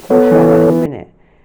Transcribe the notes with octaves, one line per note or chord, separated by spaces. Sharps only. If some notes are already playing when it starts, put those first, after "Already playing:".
B3 A4 C#5
E3